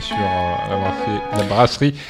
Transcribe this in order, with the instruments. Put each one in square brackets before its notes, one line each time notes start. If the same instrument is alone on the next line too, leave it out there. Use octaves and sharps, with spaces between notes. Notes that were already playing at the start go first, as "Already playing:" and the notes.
Already playing: [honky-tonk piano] A3
[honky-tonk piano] A3 [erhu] G#5
[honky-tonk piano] B3 [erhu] G#5
[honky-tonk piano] C#4
[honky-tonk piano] B3 [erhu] G#5
[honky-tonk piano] D#4